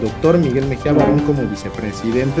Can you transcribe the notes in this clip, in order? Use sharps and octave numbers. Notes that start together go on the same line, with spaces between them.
D3
C3
G#3
D3